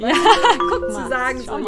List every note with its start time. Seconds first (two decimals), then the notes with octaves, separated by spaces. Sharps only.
0.13 F4 D6
0.29 C#6
0.36 C5
0.44 C#6
0.59 F4 D6
0.82 C5
1.06 F#4
1.29 F#4